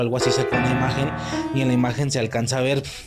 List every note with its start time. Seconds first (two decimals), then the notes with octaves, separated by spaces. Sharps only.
0.20 F4 G4 G#4 A#4 B4 E5
0.51 A#1 D#2 F#4 A6 D7 E7
1.32 D#4 E4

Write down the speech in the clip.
algo así sacó una imagen y en la imagen se alcanza a ver